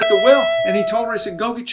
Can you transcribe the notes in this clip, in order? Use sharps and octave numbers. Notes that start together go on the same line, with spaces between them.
E5